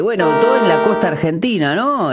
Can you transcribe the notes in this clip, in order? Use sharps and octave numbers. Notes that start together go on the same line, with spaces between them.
A3 D#4 G4 A#4